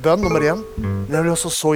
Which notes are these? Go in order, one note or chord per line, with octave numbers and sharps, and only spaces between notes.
A2 G4
A4
G4
A2
G2
B4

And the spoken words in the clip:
bønn, nummer én. Men jeg vil også så